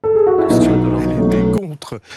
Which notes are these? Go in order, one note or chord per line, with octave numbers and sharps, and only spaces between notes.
A4
G#4
F#4
E4
B1 B2 F#3 B3 D#4
B1 B2 F#3 A3 C#4